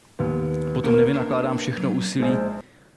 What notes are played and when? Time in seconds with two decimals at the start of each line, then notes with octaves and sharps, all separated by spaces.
0.19 D#2 B3
0.84 A#3 B3 A#4
1.13 D4
1.75 F#3
2.20 A#1 G#3 C5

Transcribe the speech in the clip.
Potom nevynakládám všechno úsilí,